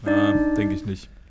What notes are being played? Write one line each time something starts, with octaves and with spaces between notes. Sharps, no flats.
D4 D#4 D5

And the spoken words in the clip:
Ah, denke ich nicht.